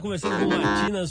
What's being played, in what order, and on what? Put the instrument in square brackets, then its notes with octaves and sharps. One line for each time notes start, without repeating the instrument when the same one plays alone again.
[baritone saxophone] G2
G#2
[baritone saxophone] B2 [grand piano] D#3 G#3 D4 F4
[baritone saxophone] B2
G#2